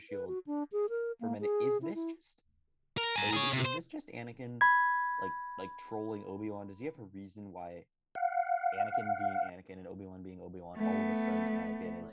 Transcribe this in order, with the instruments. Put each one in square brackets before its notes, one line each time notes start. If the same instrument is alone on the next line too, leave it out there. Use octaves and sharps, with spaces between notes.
[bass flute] B4
F#4
D4
G#4
A#4
A#3
G#4
E4
E4
[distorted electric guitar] A#4
G#5 A#5
G#4 C#5
C3
C5
[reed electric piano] B5 G#6
[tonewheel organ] F5 F#5
[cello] A3 B3